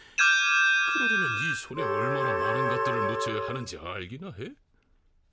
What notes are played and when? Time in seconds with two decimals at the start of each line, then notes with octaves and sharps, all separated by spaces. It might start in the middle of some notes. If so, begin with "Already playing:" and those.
0.18 D6 F6 G6 G#6 D#7 E7
1.76 G4 A4 C#5 C6